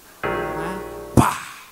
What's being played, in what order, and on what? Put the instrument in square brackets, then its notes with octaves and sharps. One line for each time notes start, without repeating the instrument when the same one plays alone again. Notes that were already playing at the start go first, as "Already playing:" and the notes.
[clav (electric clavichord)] A#1 D#3 F#3 A3 G4 G#4